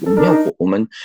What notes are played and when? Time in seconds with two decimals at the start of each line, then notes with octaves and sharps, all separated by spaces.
0.06 A4
0.17 D4 A#4
0.27 D#4